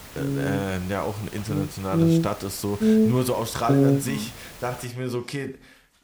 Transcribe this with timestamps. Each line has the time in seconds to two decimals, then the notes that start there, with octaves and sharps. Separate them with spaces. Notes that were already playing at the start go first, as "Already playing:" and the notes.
0.17 C#3
1.49 D3
1.93 E3
2.81 A3
3.69 C#3